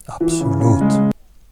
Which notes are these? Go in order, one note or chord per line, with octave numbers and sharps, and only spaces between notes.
E3
C#3
C#3
G#3